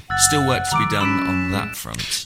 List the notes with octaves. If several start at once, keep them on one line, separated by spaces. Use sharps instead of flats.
F#1 F#5 E6 F#6 A6
D#3 F3 G#3 A#5 D6 D7
F#3 C#4 B5 B6 D7 E7
F2 A2 G#3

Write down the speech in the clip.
still work to be done on that front.